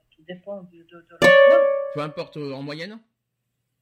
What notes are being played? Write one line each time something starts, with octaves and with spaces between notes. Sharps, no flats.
C#5 D5